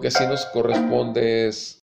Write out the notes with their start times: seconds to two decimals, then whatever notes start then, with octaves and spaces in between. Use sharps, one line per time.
0.15 C5 D#5 F5 F#5 F6 G6
0.72 A#3 D#4 E4 C5 E5 G5